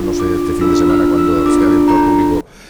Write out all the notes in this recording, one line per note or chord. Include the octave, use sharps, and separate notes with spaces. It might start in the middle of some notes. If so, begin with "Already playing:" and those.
Already playing: D4 F4 A4
D6
D4 F4 A4 E6
F6
E6
D4 F4 A4 D6
A#5